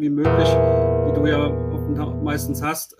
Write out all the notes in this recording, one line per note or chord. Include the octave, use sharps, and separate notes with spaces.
E2 A#2 B3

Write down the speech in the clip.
wie möglich, die du ja meistens hast,